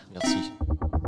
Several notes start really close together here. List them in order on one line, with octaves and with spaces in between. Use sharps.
E5 C4 D#4